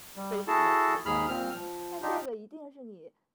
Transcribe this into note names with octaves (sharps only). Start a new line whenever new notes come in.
G3
E4 F#4 G#4 A4 A5
D#2 G#2 G#4 B5 F6
A#2 C4 F6
F3
D4 D#4 F4 G4